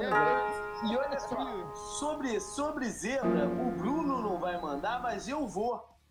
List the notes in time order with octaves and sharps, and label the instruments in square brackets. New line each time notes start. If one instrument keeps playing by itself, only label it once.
[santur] G#3 A#4
[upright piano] F#2 F3 [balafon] F#3 A#3 A#4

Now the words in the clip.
não aguenta. E olha só, sobre, sobre zebra, o Bruno não vai mandar, mas eu vou.